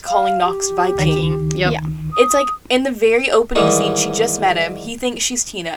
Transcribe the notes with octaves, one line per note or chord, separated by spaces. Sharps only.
F5
G4
C#2 D#3
D#6
G#2 D#3 E3 G3 D#4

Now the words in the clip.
calling Knox Viking. Viking. Yep. Yeah. It's like in the very opening scene, she just met him. He thinks she's Tina,